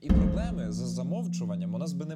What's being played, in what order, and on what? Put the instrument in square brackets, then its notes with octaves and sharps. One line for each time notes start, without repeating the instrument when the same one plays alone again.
[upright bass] F3 A#3